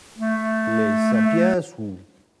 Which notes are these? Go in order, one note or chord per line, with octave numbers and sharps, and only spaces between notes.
A3
A3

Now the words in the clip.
les sapiens, ou